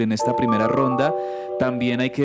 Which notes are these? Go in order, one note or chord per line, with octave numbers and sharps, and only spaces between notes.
F4 A#4 D5 A5
A5
D6
F4 A#4 D5 D#6
C#6
G5
F#4 B4 D5 G5
F#4 B4 D5